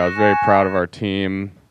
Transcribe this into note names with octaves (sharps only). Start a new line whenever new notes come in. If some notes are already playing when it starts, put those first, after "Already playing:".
Already playing: C#6 F#6 A#6 C#7 E7
G#5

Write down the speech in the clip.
I was very proud of our team.